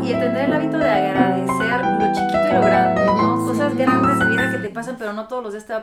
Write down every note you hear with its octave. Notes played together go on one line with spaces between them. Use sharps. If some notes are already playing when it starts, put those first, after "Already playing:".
Already playing: A2 F#3 C4
E5
D#3 A3 C4
E5
F#5
C3 F#3 C4 F#5
C6
F#6
B5
E3 G3 B3 G5
G5
F#5
E5
A2 F#3 B3 F#5
E5
F#5
E5
D#5
B5
A2 E3 B3 C6
A2 F#3 C4 D#6
E6
F#6
A6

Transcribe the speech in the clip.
Y el tener el hábito de agradecer lo chiquito y lo grande, ¿no? Cosas grandes de vida que te pasan, pero no todos los días te va a